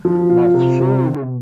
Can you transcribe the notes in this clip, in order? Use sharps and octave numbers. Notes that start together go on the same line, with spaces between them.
F3
F4
C3
C3